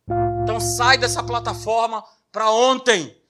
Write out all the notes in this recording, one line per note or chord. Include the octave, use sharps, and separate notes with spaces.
C2 A2 F4 F5